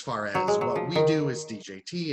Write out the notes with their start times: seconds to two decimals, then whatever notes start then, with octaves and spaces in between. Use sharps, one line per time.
0.35 F#3
0.48 G#3
0.61 F#3
0.76 F3
0.95 D#3